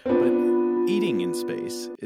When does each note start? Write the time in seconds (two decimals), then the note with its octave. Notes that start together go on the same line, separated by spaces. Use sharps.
0.06 C4
0.09 B3 D4 F4
0.43 F4
0.76 F4